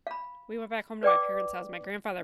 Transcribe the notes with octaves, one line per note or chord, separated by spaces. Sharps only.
F5 B5
B4 D5 G5 D6